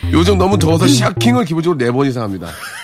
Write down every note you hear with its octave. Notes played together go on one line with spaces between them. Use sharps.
F2
G#2
F#2
G#2
B2
A#2